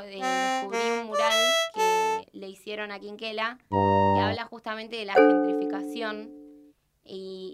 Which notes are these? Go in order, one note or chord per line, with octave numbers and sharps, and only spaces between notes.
C4
A#3
D5
E5
A4
G2 A#5
D4 A4 C5 F#5